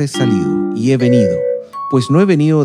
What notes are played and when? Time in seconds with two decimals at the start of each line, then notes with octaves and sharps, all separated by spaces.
0.14 G3 D4 F4
1.00 B4 C#5
1.73 C#6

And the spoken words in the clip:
he salido y he venido, pues no he venido